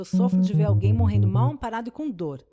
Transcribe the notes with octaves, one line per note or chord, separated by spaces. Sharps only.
F#3
F#3
D#3
G#2
G#2
F#2
G#2
B2